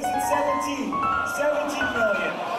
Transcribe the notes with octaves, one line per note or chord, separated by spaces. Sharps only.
F#5
G#5
A#5
B5
C6
C#6
E6
F6
F#6
F6